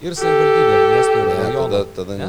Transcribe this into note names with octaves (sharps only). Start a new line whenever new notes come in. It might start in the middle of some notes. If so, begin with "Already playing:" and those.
G4 A4